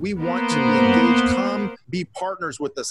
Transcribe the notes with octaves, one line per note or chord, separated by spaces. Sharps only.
A#3 B3 A#4 C5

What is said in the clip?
We want to mm. be hmm. engaged. Come be partners with us.